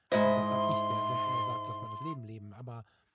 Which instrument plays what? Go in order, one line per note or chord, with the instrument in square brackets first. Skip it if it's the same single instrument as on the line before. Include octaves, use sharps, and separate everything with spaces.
[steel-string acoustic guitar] G#2 D#5 [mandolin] E4 [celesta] C5 [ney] C6